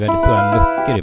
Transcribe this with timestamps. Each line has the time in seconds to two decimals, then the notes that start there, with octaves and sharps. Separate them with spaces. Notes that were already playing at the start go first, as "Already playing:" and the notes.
0.08 E4
0.23 B4
0.37 F5
0.52 E4
0.77 G4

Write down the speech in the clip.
väldigt stora luckor i